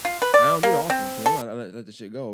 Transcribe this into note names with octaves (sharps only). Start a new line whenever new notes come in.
F4
B4
D5
A#3
C4
A4